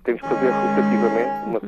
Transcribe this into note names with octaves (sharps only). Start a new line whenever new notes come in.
D#3 G#3 C#4